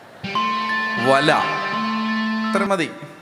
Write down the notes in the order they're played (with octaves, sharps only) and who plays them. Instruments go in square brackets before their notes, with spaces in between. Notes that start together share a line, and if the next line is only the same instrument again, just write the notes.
[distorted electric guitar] G3
[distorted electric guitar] A3 [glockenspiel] C6
[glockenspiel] A6
[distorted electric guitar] G3
[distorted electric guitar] A3 [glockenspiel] E6
[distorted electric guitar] G3 [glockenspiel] C6
[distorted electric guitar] A3 [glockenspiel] C6
[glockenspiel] A6
E6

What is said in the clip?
വല. ഇത്ര മതി.